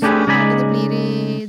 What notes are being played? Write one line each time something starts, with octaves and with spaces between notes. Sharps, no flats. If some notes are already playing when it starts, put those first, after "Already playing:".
A3 D4 G4 G#4 A#4 B4
C#3 G#3 D#4 D5 G#5 B5